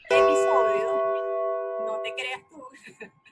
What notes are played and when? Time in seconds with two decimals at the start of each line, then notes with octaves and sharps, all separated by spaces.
0.11 G4 B4 E5 C#6